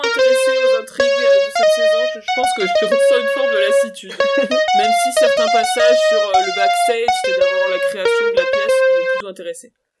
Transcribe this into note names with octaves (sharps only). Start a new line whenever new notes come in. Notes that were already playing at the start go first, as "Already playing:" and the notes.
A#4
C5
C#5
F5
D#5
F#5
F#5
F5
D#5
C#5
C#5
D#5
F#5
F5
D#5
C#5
D#5
F5
F#5
D#5
F#5
F5
F#5
C5
C#5
A#4
C5
C#5
C5